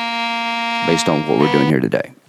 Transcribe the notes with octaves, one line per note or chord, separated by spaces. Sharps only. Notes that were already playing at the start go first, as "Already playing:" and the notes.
Already playing: A#3
B3